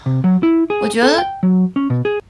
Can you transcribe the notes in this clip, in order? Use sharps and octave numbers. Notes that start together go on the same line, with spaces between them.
C3
F#3
E4
G#4
A4
G5
F#3
C#4
B2
G#4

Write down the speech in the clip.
我觉得